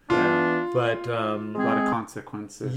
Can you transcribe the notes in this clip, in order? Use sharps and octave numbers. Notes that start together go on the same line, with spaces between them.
E3 B3 D4 F4
G#3 C4 G#4